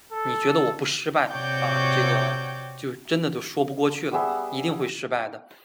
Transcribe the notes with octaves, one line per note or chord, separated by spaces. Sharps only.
A4
C3 F#4 C#5 D5 G5 G6
G3 B3 G#4 E5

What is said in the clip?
你觉得我不失败啊？这个就真的都说不过去了，一定会失败的。